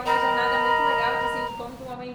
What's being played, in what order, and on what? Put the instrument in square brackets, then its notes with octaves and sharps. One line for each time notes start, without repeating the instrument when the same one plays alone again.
[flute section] A#4 D#5 B5 [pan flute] A#5